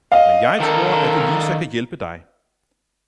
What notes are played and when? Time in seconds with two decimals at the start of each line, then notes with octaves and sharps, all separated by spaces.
0.12 D#5 F5
0.60 D#3 A4 A#4